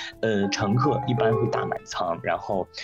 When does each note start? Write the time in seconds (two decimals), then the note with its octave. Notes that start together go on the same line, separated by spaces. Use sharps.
0.23 C#5
0.43 D4
0.62 G5
0.84 G#5
1.03 F5
1.18 A4
1.32 G4
1.57 G5